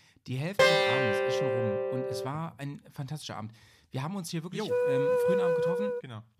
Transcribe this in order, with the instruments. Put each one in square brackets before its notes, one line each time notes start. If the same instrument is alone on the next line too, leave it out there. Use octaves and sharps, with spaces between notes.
[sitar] G3 C5
[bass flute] B4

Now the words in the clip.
die Hälfte des Abends ist schon rum und es war ein fantastischer Abend. Wir haben uns hier wirklich ähm, frühen Abend getroffen Genau.